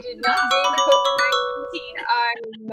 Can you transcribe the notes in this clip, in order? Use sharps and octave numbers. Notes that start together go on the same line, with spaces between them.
F#5 E6 G6
D6 F#6
F#5 C#6 E6
B5 D6
C#5 B5 D6
B5 D6
C#5 C#6 E6
D6 F#6
B4 C#6 E6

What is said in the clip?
did not gain the COVID nineteen. I'm